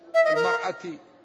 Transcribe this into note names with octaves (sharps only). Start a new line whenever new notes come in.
E5
D#5
A#4